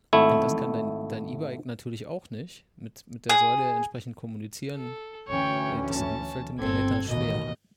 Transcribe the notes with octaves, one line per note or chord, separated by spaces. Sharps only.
G#1 A3 E4
G#4
A4
D2 E3 C#4 C#5 G5
A5
G1 C4 A4 G#6
A1 D#2 B2 D#5